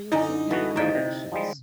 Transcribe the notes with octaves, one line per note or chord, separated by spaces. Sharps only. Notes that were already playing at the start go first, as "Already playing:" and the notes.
F#2 D3 D#4 E4 G#5
E3 B3 F#4 A4
D#2 G#2 F3 E4 D#5 E5 G5
C3 D#5
F3 G3 G#3